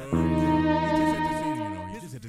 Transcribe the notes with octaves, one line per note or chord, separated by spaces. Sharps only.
E2 D#4